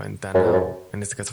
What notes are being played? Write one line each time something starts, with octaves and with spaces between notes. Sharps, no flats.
F#2
F2
F#2